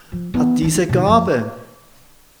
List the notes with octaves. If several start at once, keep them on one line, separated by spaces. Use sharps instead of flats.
F3
E3 B3
D4 F4
E4
B2 D#3
F#2 F3